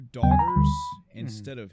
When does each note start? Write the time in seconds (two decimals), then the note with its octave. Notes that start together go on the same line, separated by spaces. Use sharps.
0.22 D#2 C#3 F#3 B3 G5
0.31 G#5
0.39 A#5
0.48 B5
0.56 D2 D3 G3